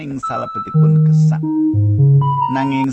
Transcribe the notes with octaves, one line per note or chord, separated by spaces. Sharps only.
E6
D#3
D#4
G#2
C#3
B5
A#5